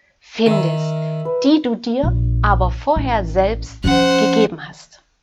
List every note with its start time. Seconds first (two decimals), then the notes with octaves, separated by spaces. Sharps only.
0.47 D#3 A#4 E5
1.25 B4
2.03 A#1
2.96 A1
3.84 F3 C#4 C5 F#5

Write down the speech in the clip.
findest die du dir aber vorher selbst gegeben hast.